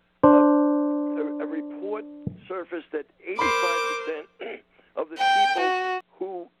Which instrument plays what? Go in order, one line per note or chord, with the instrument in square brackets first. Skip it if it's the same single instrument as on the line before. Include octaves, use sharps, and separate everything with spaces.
[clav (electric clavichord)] D4 C5
[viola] A#4 C5 [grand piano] B5 C6 C7 [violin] D6
[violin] G5
F#4